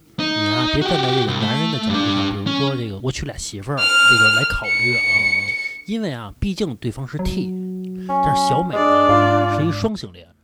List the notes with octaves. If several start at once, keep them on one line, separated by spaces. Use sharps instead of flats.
D#4
F#4 G4
C2
A3
G2 D4
C#4
F6
C#7
F#3
C#4
G#3 D4 D5
G#2 F4